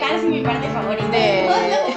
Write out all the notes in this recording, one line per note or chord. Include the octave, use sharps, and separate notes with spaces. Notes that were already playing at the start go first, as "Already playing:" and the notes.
Already playing: A4
A3
C3
D2
A3
A3
D2 G#4
F3
A3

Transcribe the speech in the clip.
casi mi parte favorita De-.